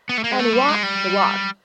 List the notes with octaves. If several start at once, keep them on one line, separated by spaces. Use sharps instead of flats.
B3
A3
A#3
G#3
A3
G3
G#3
G3